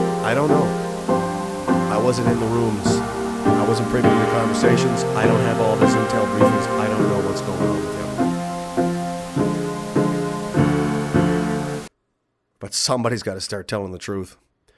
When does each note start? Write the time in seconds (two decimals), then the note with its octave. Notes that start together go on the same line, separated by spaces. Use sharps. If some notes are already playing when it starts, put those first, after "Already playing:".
Already playing: F3 G#3 C4 G4 A#4
0.49 F3 G#3 C4 G4 A#4
1.08 G2 F3 C4 G4 C5
1.68 G2 F3 C4 G4 C5
2.26 C2 A#2 G3
2.86 C2 A#2 G3
3.45 A#2 G#3 D4 G4
4.03 A#2 G#3 D4 G4
4.63 C3 F3 A#3
5.22 C3 F3 A#3
5.81 A#2 G3 C4 G4 C5
6.40 A#2 G3 C4 G4 C5
6.99 C3 D#3 G#3 D#4
7.59 C3 D#3 G#3 D#4
8.18 F3 C4 F4
8.77 F3 C4 F4
9.36 D3 F3 G#3
9.95 D3 F3 G#3
10.54 D2 D3 F3
11.14 D2 D3 F3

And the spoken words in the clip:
I don't know. I wasn't in the rooms. I wasn't privy to the conversations. I don't have all of his intel briefings. I don't know what's going on with him. But somebody's got to start telling the truth